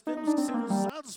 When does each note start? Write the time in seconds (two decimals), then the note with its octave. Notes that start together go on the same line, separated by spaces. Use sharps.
0.07 D#4
0.17 D#4
0.27 D4
0.38 C4
0.48 C4
0.54 A#3
0.70 G3